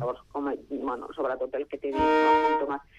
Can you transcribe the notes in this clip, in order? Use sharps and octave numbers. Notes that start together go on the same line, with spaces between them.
D#4 A#4